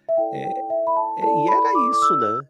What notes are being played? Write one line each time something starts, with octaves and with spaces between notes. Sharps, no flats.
E5
E4 A4 D5 G5
G5
E5
B5
A5
E4 A4 D5 A5
B5
D6
D6
E6